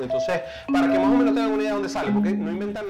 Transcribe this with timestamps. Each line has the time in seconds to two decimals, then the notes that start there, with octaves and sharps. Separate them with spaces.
0.10 E5
0.68 C#4
0.90 E5
1.04 C#4
2.07 G#3